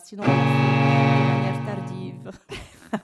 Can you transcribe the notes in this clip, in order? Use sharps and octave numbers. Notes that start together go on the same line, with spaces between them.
A#2 C#3